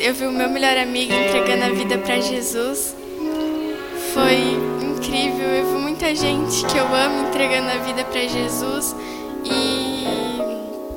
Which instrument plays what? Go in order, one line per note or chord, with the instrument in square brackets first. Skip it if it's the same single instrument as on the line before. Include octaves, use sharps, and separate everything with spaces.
[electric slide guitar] G3
[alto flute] D#4
F4
G#4
F#5
F#4
[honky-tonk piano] E2 [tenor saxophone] C4 [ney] E5
[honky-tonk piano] F1 G4 A#4 [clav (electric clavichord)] G3 C#5 F#5 [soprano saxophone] C4 [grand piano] F6
[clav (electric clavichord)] G2 D#3 F3 [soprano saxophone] A3 [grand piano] A4 F5